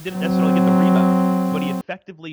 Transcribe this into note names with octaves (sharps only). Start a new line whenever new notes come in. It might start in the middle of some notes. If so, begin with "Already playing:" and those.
F#3 C4